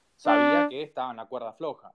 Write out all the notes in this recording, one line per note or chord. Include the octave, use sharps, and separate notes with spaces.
D4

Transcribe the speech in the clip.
sabía que estaba en la cuerda floja.